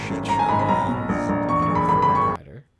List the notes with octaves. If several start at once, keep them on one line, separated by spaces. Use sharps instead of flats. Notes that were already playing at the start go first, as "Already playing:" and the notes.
Already playing: G#1
F#2
G#1 A#5
G#5
G#2 B5
B5
B1 A#5
B2
A#1
A#1
E2 C#6
C#6
F#1
B5
G#1 B5
B5
G#1
C#6